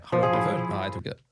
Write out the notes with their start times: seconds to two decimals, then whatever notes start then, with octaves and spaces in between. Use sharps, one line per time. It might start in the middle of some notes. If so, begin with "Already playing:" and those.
0.12 F3
0.23 G#4
0.33 E4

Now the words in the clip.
Har du vært der før? Nei, jeg tror ikke det.